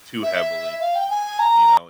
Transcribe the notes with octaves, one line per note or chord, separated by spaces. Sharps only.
E5
F5
G5
G#5
A#5